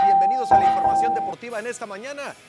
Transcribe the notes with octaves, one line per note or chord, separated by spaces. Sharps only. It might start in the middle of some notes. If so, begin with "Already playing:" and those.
Already playing: G5
G5
G5